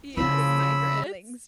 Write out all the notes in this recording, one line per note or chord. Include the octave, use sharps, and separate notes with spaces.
C#3 F3 E4 B5 E6